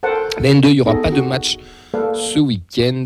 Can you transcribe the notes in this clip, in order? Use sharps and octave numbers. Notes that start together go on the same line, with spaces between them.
A4 A#4 C5 F#5 G5 A5
B3 D#4 G#4 A4 D#5
F#4
A#3 A4 B4 D5 F5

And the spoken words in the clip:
La N2, il n'y aura pas de match ce week-end.